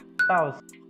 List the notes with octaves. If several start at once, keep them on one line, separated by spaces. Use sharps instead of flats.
F#6